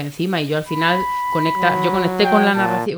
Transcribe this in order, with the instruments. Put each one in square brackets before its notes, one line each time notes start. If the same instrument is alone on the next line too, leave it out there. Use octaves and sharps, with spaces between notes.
[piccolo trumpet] B5
[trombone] F#3
[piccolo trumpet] G5
[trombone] A#2 [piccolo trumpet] A5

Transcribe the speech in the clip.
encima y yo al final conecta yo conecté con la narración